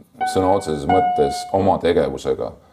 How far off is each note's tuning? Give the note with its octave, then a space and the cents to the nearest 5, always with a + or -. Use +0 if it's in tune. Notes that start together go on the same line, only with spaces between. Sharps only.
F#5 +20
F#5 -45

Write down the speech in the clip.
sõna otseses mõttes oma tegevusega